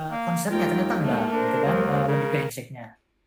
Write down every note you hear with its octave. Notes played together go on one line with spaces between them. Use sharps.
A#3
D#2 G#3 D#4 F4 A#4 G5
A3 A#3
D4 A#4 C5
D#2 G#3
C#3 A#4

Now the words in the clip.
konsernya ternyata enggak gitu kan uh, lebih ke handshake-nya.